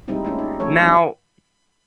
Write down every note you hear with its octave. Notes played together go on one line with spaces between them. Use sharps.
A#2 G3 G#3 C4 D#4 E4
G#3 A3 C#4 D4 E4
D#4
F3 G#3 A3 A4 C#5
E3 F#3 C4 D4 D#4